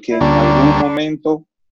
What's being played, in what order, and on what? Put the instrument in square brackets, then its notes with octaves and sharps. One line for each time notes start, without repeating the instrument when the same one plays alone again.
[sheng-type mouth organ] E4
[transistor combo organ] D2 D3 G3 A#3 C#4 [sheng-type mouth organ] D4